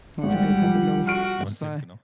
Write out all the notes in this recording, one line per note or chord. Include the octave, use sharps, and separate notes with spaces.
G#1 G3 F#5
F3
F#4 F6 D7